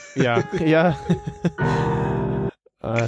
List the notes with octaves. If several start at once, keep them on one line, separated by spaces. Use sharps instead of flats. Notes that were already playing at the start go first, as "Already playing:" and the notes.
G#4
D#1 C2 B3 G4 A#4 F#6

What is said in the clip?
Ja, ja. äh,